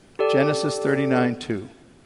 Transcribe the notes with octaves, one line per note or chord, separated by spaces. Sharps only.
G4 A4 D5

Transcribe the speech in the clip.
Genesis 39 2.